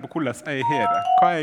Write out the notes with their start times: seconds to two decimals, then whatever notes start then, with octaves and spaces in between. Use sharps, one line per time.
0.62 A#5
0.73 F5
0.84 E6
0.94 F5
1.05 F#5